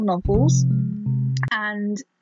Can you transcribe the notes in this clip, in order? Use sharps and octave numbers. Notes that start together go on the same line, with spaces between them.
C#3
C3 F3
G#3
C3